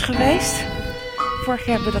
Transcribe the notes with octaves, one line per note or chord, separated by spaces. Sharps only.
B1 G2 C3 B4
C#6 D#6
A#3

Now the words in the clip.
geweest. Vorig jaar hebben we